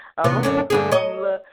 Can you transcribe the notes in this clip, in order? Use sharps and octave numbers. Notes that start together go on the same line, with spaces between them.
E2 C3 B3
F#2 D3 C#4
G2 D3 G#4
C#5 D#5